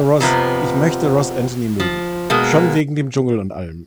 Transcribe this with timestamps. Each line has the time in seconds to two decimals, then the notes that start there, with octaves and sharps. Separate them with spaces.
0.21 F2 C3 F3 B3
1.80 F3
2.30 B2 G#3 A#3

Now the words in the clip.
Ross, ich möchte Ross Anthony mögen. Schon wegen dem Dschungel und allem.